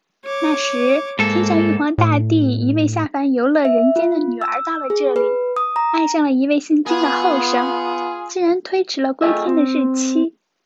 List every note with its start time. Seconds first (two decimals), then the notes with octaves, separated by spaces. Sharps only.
0.25 C#5 D6
1.19 G#2 A#3 A4
1.98 A2
3.65 E5
3.96 F4
4.41 E6
4.90 G#4
5.16 B4
5.56 D#6
5.76 A#5
6.86 B3 F4 G#4
9.22 A3 F4 G4 G#4 D#5 E5
9.47 C4